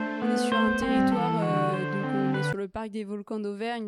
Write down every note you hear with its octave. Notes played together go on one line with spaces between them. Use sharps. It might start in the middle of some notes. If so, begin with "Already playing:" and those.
Already playing: A3 D4 C5
B3
C5
G3 C4
E3 A4
D3 F#4
C5
C4
B4